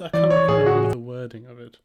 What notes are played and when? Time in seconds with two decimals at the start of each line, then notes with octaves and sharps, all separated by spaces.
0.13 E3 D5
0.30 C#5
0.48 A2 G#4
0.66 F#4